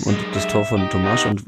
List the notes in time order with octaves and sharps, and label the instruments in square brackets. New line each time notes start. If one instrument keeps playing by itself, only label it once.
[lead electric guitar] F#2 G#3
[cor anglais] E5
[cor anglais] D#4 [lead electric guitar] G4
[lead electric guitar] B3 G4 [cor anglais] D#4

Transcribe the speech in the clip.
und das Tor von Tomasch und